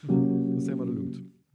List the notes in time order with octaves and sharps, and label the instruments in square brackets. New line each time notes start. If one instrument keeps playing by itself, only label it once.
[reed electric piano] C3 F#3 A#3 C#4 F#4 G4